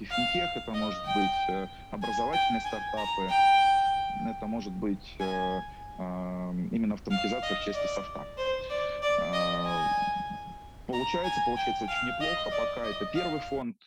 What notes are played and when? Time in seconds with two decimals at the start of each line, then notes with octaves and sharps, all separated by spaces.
0.11 F5
0.74 D#5
1.05 G5
2.02 G#5
2.33 G5
2.65 G#5
2.97 A#5
3.29 G5
5.20 G#5
7.11 F5
7.43 D#5
7.75 D5
8.38 C5
8.70 D5
9.02 D5
9.33 D#5
9.66 G#5
10.93 A#5
11.24 G#5
11.56 G5
11.88 F5
12.21 D#5
12.52 D5
12.84 D#5
13.15 F5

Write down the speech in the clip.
и финтех, это может быть э, образовательные стартапы, это может быть э, э, именно автоматизация в части софта. Э, получается, получается очень неплохо. Пока это первый фонд,